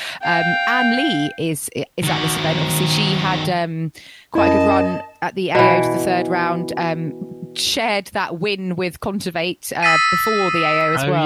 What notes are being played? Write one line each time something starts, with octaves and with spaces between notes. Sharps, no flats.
F5 G5
D#3 F#4
F#2 E4 D#5 A5
B2 E3
D#6 E6 A6 B6 C7 D#7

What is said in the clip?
Um, Ann Li is is at this event. Obviously, she had um, quite a good run at the AO to the third round. Um, shared that win with Kontaveit uh, before the AO as oh, well.